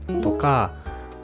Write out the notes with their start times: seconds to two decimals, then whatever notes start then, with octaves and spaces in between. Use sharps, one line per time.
0.09 F#3
0.14 F4
0.20 A3
0.25 D#4
0.30 G#4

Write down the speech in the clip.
とか、